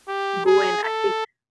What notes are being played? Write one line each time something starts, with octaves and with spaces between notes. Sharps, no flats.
G4
G#4
A4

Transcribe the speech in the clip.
Goan. Actually,